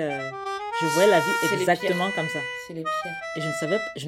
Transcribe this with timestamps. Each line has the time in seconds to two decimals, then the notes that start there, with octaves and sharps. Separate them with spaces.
0.09 G5
0.18 E5
0.31 G4
0.45 G4
0.58 G#4
0.71 A#4
1.79 B4
2.85 D#5
3.02 G5
3.21 E5
3.38 E5
3.65 E5